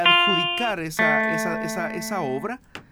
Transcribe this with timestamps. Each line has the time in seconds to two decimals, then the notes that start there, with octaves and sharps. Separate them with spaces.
0.06 F4
0.99 A3